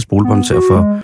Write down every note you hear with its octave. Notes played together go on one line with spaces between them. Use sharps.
B3
F#4
G#3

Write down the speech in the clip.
spolebåndoptager for,